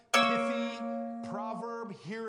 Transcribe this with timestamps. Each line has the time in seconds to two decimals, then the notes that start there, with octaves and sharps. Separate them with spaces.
0.14 A#3 C#5 E6